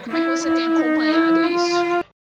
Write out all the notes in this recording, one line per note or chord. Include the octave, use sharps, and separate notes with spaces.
E4
E4
D#4
E4
F4